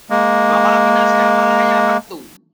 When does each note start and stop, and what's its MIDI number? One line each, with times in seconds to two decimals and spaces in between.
0.10 1.97 56
0.10 1.97 58